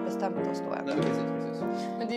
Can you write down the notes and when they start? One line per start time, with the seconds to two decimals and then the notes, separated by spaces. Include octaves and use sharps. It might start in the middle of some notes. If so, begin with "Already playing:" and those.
Already playing: G3 A#3 E4
0.36 F3 G#3 C#4
0.98 E3 A#3 C#4
1.60 G3 A#3 F4